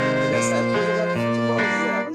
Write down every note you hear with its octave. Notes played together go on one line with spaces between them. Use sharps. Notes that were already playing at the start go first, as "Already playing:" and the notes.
Already playing: C3 D#3 G#3 C5
A#2
F3 G#3
A#2 D5
G3 A#3 D4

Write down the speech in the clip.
Porque nessa época eu jogava futebol, Zela.